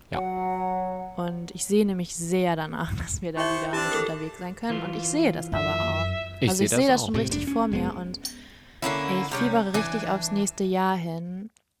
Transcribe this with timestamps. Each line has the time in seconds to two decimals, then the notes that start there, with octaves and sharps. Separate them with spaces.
0.14 F#3 F#5
3.37 E4 G4 C5 E5 C#6
3.73 C4 D4 G4 A5
3.92 A4 A#4
4.70 E3 F4
5.52 F#2 E5
7.14 A2 C3
7.29 F1 A2 D4
7.47 C#4
7.72 F1 G#3 B3
8.82 D3 A#3 C#4 E4
9.31 C3 G3 C#4
9.74 E3 D4 G#5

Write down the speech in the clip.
Ja. Und ich sehne mich sehr danach, dass wir da wieder mit unterwegs sein können. Und ich sehe das aber auch. Ich also sehe ich das sehe das auch. schon richtig vor mir und ich fiebere richtig aufs nächste Jahr hin.